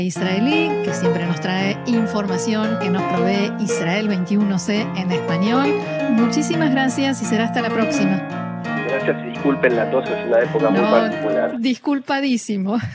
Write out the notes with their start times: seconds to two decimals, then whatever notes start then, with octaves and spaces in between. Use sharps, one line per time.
0.16 A#2 F3 F4
0.51 G#2 F3 G#4
0.70 G#4
0.87 A#2 F3 C#5
1.04 A#4
1.21 G#2 D#3
1.58 F2 C#3 F3
1.93 F2 F3 A#4
2.28 A#2 F3 A#4
2.64 A#2 F3 C#5
2.81 G#4
2.98 F2 C#3 F3 F4
3.17 A#3
3.34 G#2 F3 A#3
3.69 G#2 F3 A#4
4.05 G#2 F3
4.40 F2 F3
4.76 F2 C#3 F3
5.11 A#2 F3 A#4
5.28 C#5
5.46 A#2 A#4
5.51 F3 C#5
5.64 G#4
5.81 G#2 D#3 D#4
5.99 C#4
6.17 A#2 F3 A#3
6.53 G#2 D#3 A#3
6.87 A#2 F3
7.23 A#2 F3
7.58 A#2 F3 A#3
7.70 A#3
7.82 D#4
7.94 G#2 D#3 C#4
8.30 A#2 F3
8.64 G#2 D#3 A#3
8.76 G#3
8.89 G#3
8.99 G#2 D#3 A#3
9.35 F2 D#3 G#3
9.70 G#2 D#3 A#3
10.05 F2 F3 G#3
10.41 F2 D#3
10.59 C#4
10.76 G#2 F3 D#4
10.95 F4
11.12 G#2 D#3 D#4
11.29 A#3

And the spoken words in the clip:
israelí, que siempre nos trae información que nos provee Israel 21C en español. Muchísimas gracias y será hasta la próxima. Gracias y disculpen la tos, es una época muy particular. Disculpadísimo.